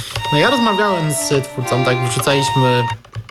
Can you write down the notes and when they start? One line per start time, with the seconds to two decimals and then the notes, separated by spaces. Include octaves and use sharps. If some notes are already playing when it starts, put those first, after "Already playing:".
0.19 A#5
0.86 E5
1.19 D4
1.61 F4 G4
2.27 A#5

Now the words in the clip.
No ja rozmawiałem z twórcą, tak, wrzucaliśmy